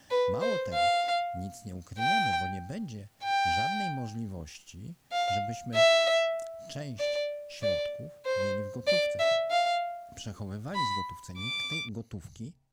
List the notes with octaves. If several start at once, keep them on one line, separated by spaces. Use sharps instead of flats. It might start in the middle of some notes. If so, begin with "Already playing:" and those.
B4
C5
F5
G5
G5
F5
E5
D5
D5
C5
D5
E5
F5
B5
D6